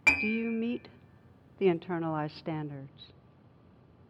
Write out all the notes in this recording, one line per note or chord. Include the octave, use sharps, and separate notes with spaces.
D7 D#7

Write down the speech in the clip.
do you meet the internalized standards?